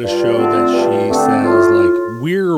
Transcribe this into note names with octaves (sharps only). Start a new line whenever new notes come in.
G2 F4
D3 A3 C4
G2
D3 A3 C4
A2 F4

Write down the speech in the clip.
a show that she says like we're